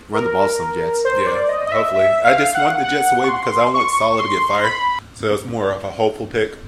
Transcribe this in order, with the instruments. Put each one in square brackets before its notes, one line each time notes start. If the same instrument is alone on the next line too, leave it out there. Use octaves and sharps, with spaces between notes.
[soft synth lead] A#4
C5
D5
D#5
D#5
E5
E5
F5
F#5
F#5
C#6
C6
C#6
C6
B5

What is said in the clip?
Run the ball, some Jets. Yeah, hopefully. I just want the Jets away because I want Salah to get fired. So it's more of a hopeful pick.